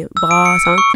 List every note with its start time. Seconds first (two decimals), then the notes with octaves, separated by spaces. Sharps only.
0.17 E6
0.31 D7
0.46 C#7
0.65 E6
0.78 C#6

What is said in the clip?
bra, sant.